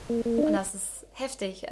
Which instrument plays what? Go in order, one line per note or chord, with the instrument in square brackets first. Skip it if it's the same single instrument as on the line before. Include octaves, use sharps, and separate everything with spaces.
[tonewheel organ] A#3
A#3
D4
D#4